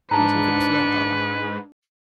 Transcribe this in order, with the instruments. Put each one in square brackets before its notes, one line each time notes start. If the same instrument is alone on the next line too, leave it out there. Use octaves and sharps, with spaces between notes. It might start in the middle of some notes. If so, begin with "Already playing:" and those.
[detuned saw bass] G#2 [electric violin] D4 C#7 [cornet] B4 [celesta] A5 A#5